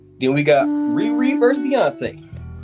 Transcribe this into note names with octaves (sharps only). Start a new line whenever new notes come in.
D4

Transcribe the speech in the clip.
Then we got Riri versus Beyonce.